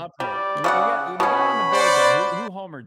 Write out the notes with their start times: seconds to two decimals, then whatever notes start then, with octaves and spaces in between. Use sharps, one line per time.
0.20 G3 D5
0.64 C#3 F4 F#5
1.20 B2 C#4 B5
1.71 C5 D5 F#5